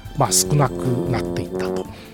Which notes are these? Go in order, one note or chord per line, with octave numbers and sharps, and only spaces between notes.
F#2
F2
F#2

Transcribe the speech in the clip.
まあ少なくなっていったと。